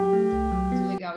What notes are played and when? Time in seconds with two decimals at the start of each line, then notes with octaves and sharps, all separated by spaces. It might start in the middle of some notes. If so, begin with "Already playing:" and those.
Already playing: F#3 G4
0.13 A3
0.32 C2
0.52 F#3
0.72 B3